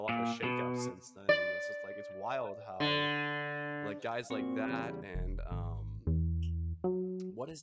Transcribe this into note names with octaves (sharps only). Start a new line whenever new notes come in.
A#2
B2
D5
D3
A#2 C4 F#4 C#6
E2 C#3 G3
E1
G#1
E2
F#3